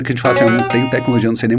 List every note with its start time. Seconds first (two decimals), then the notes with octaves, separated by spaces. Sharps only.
0.25 F#3
0.36 C#4
0.47 F#3
0.59 G4
0.70 D#4